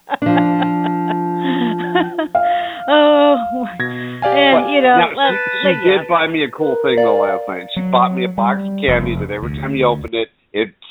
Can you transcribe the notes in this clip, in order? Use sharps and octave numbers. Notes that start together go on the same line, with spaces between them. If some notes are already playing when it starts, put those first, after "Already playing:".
F3 D4
F5
B2 G#6 A#6
G4 D5 F5 G#5
B4 A5
A#4 B4
D5 F5
F#3
G3
F1
D2